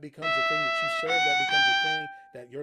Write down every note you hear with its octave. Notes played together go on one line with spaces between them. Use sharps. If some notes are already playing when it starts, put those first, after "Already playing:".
E5
F#5
G5